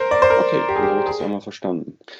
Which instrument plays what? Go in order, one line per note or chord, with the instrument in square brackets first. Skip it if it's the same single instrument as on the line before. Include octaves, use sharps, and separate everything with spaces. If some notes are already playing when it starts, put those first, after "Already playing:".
Already playing: [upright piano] A#4 C5
D5
C5
A#4
G4
G#4
G4
G#4